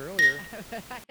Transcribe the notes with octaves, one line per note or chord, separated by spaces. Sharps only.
A#6